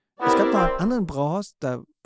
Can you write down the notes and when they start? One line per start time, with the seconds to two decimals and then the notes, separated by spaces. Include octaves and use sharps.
0.21 B3 C4 E4 G4 A#4 D5
0.55 C4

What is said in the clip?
Es gab noch einen anderen Brauhaus, da,